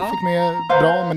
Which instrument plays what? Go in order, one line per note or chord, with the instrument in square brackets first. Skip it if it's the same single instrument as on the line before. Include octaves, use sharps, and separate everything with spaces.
[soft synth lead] A#5
[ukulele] B4 C5 F5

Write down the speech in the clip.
ja. fick med bra, men